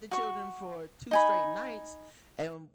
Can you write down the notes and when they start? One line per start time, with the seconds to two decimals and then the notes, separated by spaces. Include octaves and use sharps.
0.11 F#4 C#6
1.11 D#4 G#5 B5